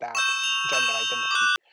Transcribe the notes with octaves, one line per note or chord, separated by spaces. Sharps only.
C#6 E6 G6 E7
F7
C#6 E6 G6 E7
D6 F#6